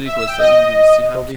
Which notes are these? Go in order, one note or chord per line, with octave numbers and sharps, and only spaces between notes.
E5
E6
G5
D#5